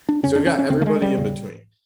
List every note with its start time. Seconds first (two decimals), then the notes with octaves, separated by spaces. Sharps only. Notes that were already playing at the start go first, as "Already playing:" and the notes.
0.09 D4
0.23 F2 C#3 C#4
0.35 D4
0.47 C#4
0.59 C#4
0.70 D2 C#3 C4
0.81 A3
0.86 G#3
1.02 G3
1.17 E2 C#3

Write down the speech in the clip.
So we've got everybody in between.